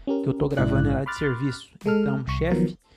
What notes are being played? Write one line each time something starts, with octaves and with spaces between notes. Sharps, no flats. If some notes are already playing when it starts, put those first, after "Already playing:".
C#4 G4 A#4
A#1 G#2 C#3 E4 D5 F#6
B5 C6 D6 F6 F#6 A6
G#3 A4 F6
C2 C#6
D#3 F3 F#3 B3 A#4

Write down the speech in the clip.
que eu tô gravando em hora de serviço. Então, chefe,